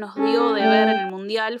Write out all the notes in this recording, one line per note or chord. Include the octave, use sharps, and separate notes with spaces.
C#4 A4
A3 G5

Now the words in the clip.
nos dio de ver en el Mundial